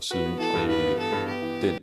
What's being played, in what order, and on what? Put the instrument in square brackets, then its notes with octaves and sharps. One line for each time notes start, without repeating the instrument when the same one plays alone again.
[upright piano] F#4 [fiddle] B4
[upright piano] B3
[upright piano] E3 [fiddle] A4
[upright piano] G2
[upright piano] E3 [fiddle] B4
[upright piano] B3
[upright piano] B3 [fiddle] A4
[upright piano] G2
[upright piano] B3 [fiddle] G4
[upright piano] E3